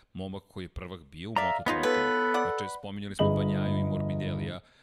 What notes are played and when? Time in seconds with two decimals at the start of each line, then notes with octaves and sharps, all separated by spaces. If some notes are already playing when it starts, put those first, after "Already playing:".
1.36 A4 D5 E5 F5 A#5
1.66 G#3 B3 D#4 F4 C#5
1.83 A4 B4
2.34 D5 F#5
3.19 G1 G#4 D#5 B5 F#7